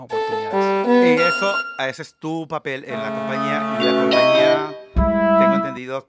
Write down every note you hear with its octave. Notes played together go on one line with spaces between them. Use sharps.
A4
G3
B3
F6
C#3 A3
D#6
C#4 F#4 B4
C3 E4 D#5 C#6
G2 B2 E4 G4
G3 G#3 E4